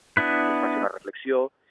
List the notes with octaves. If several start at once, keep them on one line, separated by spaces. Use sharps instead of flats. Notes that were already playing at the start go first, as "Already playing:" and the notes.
B3 D4 E4 B4